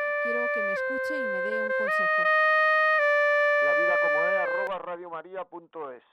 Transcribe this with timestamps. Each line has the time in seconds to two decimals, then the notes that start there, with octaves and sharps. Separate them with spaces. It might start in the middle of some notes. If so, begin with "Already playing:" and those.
Already playing: D5
0.77 C5
1.51 C5
1.69 C5
1.88 D#5
2.25 D#5
2.99 D5
4.46 C5